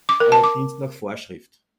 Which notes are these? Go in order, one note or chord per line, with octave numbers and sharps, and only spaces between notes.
D6
A#4
A5
D6